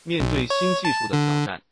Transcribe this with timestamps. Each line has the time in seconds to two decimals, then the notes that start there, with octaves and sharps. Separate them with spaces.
0.20 B1
0.50 C#5
0.85 A5
1.13 D3